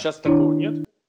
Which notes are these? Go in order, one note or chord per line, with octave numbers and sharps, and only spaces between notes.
D#3 D4 E4 C#5